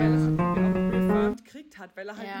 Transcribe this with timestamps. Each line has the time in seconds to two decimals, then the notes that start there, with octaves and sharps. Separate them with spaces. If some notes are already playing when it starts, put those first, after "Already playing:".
Already playing: D#3
0.39 F3
0.57 F#3
0.75 F#3
0.93 F#3
1.09 G#3